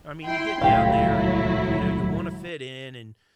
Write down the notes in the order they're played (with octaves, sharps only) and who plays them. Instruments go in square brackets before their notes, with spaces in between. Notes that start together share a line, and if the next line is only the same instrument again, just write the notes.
[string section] E4 G5 C6
[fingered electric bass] D#1 C#2 A2 [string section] F#3 E4 [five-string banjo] G4 F5